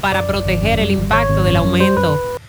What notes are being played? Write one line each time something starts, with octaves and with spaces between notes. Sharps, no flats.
F#2 D5
G#1
G#1
F#2
G3
G#1
G#1 C#5
G#1
F#2
F#2
G3 C5
F#2 B4